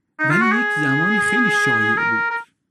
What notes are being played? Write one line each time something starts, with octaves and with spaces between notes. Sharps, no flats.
D#4
F4
F#4
G#4
A#4
A#4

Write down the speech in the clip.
ولی یک زمانی خیلی شایع بود.